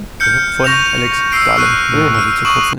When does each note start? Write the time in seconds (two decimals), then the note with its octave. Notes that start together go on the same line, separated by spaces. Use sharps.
0.20 F6 G6 C#7
0.64 C#6 A#6 E7 F7
1.32 E6 F6 C7 D7 D#7
1.56 C#6 F6 F#6 D#7
2.14 F6 D#7
2.45 C#6 D#6 D7 E7 F#7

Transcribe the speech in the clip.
mhm. von Alex Garland. Nur mhm. mal so zur kurzen